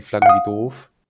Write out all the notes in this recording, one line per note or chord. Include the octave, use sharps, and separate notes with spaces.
F5 F#5 D#6